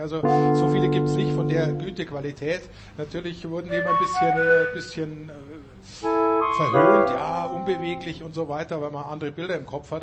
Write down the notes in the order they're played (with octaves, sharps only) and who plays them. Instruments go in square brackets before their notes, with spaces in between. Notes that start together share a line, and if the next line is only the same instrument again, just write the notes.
[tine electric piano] D3 B3 F4
[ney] D5
C#6
F#5
B4
[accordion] E4 A4 G#5
C6 C#6 D#6
E4 G4 B4 C#5 F5
C4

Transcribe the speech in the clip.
Also so viele gibt's nicht von der Gütequalität. Natürlich wurden die immer ein bisschen, äh, bisschen äh, verhöhnt, ja, unbeweglich und so weiter, weil man andere Bilder im Kopf hat.